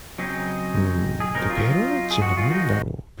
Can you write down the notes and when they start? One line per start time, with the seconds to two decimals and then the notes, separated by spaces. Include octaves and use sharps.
0.18 C#3 F#3 C4 D#4 G#4
1.20 G#4
1.35 F#3 C4 D#4 A#4
1.50 F4
1.63 F4
2.11 G#4
2.22 F#4
2.37 F4
2.50 D#3 G#3 D#4 F#4